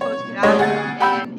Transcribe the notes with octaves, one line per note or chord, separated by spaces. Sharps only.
C#5
A2 G3 G#3 D4 C#5 D#5
D2 G#4 F#5 A6
G4 F#5 B5 E6 G6